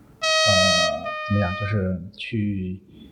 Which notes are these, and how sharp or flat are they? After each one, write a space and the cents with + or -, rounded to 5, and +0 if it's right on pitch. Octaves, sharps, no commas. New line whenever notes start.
D#5 +30
D#5 -25